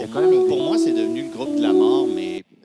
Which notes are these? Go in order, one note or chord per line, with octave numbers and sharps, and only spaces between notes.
F#4
E4
D4
F#4